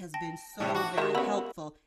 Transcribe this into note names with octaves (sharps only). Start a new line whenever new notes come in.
G5 A5 A#6
A2 C3
F#4 D6 F#6
G#3 G4 A#4 E5
C#3 B3 B5 E6